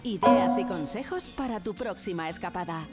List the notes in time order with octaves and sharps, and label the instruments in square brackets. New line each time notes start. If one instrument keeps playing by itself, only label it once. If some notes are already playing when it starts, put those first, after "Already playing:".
[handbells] B3 C#5 F5 F#5 B5